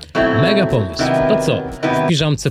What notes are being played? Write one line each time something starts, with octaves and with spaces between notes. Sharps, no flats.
B2 F#3 A3 C4 E4
C3 D#3 F#3 B3 E4
C3 D#3 F#3 B3 E4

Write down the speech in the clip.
Mega pomysł. To co? W piżamce